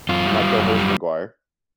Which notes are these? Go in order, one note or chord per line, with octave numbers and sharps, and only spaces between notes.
F#2 F4
G3
G3
F#2
G3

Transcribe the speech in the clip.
My co-host McGuire.